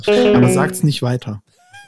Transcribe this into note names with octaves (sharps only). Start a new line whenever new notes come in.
G#3
B3
G#3
B2
F#3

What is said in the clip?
Ja. Aber sagt's nicht weiter.